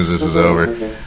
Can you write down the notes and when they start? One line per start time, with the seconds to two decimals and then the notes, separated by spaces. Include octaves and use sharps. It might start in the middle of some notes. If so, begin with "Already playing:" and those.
0.21 D#3
0.35 E3
0.44 A2
0.51 A#2
0.65 A#2
0.81 A2